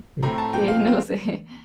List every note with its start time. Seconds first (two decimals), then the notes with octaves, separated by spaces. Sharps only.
0.22 A2 A3 C4 A#5
0.38 A5
0.53 A#2 F3 C4 G5
0.68 F5
0.85 F3 C4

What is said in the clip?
Que no lo sé.